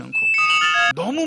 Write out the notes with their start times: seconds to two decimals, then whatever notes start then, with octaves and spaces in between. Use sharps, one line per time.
0.13 E7
0.34 D#6 C#7
0.46 C#7 F7 F#7
0.61 F6 A6 E7
0.74 F5 G#6